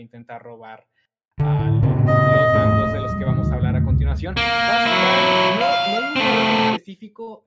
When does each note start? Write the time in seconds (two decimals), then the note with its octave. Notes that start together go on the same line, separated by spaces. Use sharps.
1.39 D3
1.59 A2
1.82 A#2 C#3 C4
2.07 D#5
2.53 D#1 G#2 A3
3.08 D#1 G3
3.26 G#2 B2 D#3
3.42 D2
3.61 G#2 D#3 G3 A3
3.73 F2 B2 D3
3.87 C#2 C3
4.37 A#3
4.86 F#3 E4
5.61 F5
6.16 A3 C4